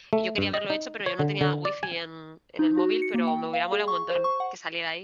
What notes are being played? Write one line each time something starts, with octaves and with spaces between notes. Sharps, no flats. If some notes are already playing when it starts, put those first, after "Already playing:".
A3
G2
D#5
D#4
C#5
D3
D3
D5
G#5
D#4
F#4
C#7
A#3
G5
F5
G#4
C#6
C5
C#6
F#5